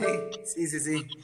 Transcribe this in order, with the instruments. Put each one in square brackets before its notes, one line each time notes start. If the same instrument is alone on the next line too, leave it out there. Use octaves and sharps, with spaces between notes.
[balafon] G#4 A4 D5 E5 D6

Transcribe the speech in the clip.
Sí, sí, sí, sí.